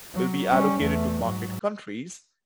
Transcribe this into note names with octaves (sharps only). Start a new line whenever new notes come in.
F#3
G3 C#4
E2 A3
G#2 F#3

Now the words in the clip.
will be allocated to market countries.